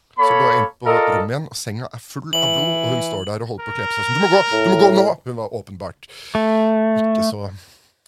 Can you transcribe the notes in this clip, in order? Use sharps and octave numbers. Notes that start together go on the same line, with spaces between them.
A#3 A4 C#5 B5
F4 A4 A#4 D5 D#5
E3 F#7
A#4
A2
A3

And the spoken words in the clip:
Så går jeg inn på rommet igjen, og senga er full av blod, og hun står der og holder på å kle på seg sånn. Du må gå! Du må gå nå! Hun var åpenbart ikke så